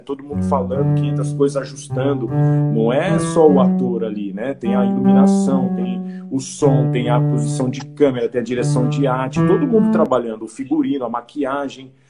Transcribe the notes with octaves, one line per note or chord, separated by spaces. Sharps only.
F#2
D3
C3
D3
E3
F#3
G3
G3
F#3
D3
D3
D3
E3
A3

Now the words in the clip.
Todo mundo falando, 500 coisas ajustando. Não é só o ator ali, né? Tem a iluminação, tem o som, tem a posição de câmera, tem a direção de arte, todo mundo trabalhando, o figurino, a maquiagem.